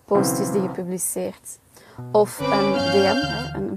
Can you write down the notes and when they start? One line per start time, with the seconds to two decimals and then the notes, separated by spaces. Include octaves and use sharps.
0.15 B1 C#3 E3 C4
1.98 B2
2.40 G1 D3 C4 C#4 B4 D6
2.76 G2 F#3 B3 F5 F6 G6
3.22 D#2 D3 E3